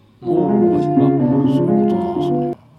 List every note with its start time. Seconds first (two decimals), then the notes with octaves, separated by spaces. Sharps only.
0.24 F3 F4
0.37 F#3
0.48 G#3
0.60 F3
0.73 D3
0.97 C#3
1.20 B2 D4
1.32 C#3
1.44 C#3
1.56 F3
1.68 G#3 F4
1.92 F#3
2.15 D3 F4
2.29 B3